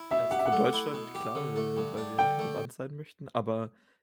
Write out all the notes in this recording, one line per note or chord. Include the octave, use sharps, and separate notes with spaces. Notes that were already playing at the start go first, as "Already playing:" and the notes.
Already playing: E4
B2 E5
G4 F#5
E5
F#5
A3
E4
B2
G4
D3
A3
G2
D4
D3 G5
A3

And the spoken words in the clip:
Also von Deutschland, klar, weil wir relevant sein möchten, aber